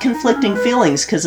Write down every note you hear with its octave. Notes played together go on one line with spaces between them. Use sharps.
D#4
C4
C#4
G#3
B4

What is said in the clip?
conflicting feelings because